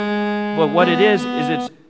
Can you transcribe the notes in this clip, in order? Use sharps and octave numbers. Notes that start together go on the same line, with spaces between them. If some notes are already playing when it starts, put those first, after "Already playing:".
Already playing: G#3
B3
B3